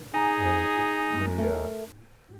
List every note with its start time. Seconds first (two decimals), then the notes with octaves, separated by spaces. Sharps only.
0.14 D#4 G#4 G#5 A#5
1.38 A3 A#4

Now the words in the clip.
and the uh,